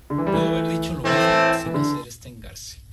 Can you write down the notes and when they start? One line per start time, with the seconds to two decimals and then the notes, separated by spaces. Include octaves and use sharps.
0.10 D3
0.18 E3
0.27 G3
0.34 E3 A3
1.04 A2 E3 A3 C4
1.66 E3
1.74 D3